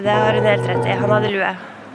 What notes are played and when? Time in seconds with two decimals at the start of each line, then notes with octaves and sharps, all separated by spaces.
0.05 B2
0.14 B4
0.23 A#4
0.27 B2 B4
0.51 B2
0.75 B2 A#4
0.98 B2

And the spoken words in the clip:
Det har hun helt rett i. Han hadde lue.